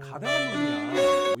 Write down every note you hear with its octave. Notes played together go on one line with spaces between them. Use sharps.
D5 E5
D4
F#4 C#5